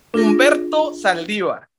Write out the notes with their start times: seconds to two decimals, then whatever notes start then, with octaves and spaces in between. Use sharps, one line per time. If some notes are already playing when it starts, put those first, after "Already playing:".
0.14 D4 F4 G#4 A#6